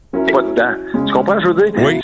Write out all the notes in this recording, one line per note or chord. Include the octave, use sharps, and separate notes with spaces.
F#3 C#4 E4 A#4
C#3 G#3 C#4
B2 F#3 A#3 E4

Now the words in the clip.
pas dedans. Tu comprends, je veux dire? Oui.